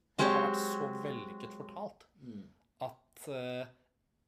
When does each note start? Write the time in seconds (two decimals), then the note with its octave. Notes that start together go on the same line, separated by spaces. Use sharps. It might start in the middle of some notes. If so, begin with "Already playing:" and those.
0.19 F#3 G#3 C4 G4 C5 C#5